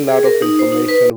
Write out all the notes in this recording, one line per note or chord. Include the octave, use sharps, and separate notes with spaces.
G#4
A#4
D#4
C5
D#4
B4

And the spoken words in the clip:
a lot of information